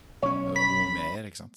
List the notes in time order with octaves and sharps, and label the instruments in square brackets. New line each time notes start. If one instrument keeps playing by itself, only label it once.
[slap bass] B1 C#4 [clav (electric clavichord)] C#5
[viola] B5 [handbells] B6